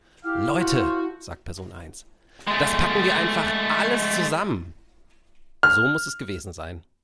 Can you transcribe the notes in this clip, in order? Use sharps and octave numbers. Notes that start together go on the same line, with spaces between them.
E4 G4 F5
A3 F4 F#4 C5
G#3 A3
F6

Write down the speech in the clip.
Leute, sagt Person 1, das packen wir einfach alles zusammen. So muss es gewesen sein.